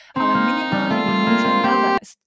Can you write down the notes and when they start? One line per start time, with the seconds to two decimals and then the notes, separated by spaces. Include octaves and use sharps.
0.16 C4 D#4
0.34 A#3
0.72 G3
0.90 A3 F4
1.08 G3
1.27 A#3
1.44 C4
1.63 C4 G4